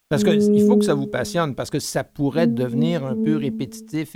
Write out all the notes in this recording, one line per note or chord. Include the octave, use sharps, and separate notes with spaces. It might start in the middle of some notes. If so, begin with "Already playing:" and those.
G#3
A#3
A#3
A3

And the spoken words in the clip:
Parce qu'il faut que ça vous passionne, parce que ça pourrait devenir un peu répétitif